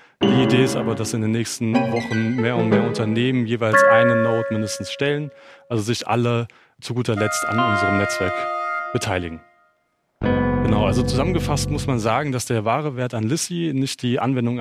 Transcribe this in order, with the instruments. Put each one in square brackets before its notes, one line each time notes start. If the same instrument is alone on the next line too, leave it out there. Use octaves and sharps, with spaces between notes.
[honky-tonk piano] C2 A2 C#3 G3 F#7
[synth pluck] C3 A#3 C#5 G5 B5 D#7
B6 C7
F#6 G6 B6
A4
F3 A4
D#3 G#3 G4 G#4 B4
[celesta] C#5 C#6 F6 G#6 A6 B6
[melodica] D#5 F5
[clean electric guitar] F4
[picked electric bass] F#1 G#2 B3